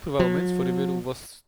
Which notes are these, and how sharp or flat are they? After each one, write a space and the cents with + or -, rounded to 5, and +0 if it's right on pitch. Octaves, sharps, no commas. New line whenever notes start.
F#3 -45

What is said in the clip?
provavelmente se forem ver o vosso